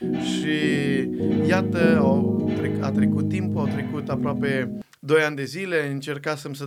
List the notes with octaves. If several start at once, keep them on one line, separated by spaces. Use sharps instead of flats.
F#3 B3 D#4 F#4
F#3 B3 D#4 F#4
G#2 D#3 F#3 A#3
G#2 D#3 F#3 A#3
G#2 D#3 G#3
G#2 D#3 G#3
B2 G#3 B3
B2 G#3 B3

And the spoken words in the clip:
Și iată, au trec, a trecut timpul, au trecut aproape doi ani de zile, încercasem să